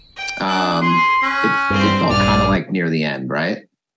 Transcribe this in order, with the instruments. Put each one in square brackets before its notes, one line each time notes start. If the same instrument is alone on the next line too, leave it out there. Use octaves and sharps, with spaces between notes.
[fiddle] G5
D4 F#6
[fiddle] G#4 [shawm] C6
[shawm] C#4 [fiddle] C#6 F#6
[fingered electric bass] G2 [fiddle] C4 C5
[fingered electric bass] A#1 G2 [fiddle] G#4 F6 [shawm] D5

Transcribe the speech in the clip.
um, it it felt kind of like near the end, right?